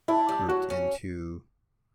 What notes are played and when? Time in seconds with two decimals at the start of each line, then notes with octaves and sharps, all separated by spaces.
0.08 D4 E4
0.29 G3
0.49 F#3 F#4
0.70 C#4